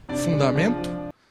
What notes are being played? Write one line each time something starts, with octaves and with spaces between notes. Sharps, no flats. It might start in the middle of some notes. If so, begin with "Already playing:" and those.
C3 D4 D5
G#3
F3
F3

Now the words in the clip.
Fundamento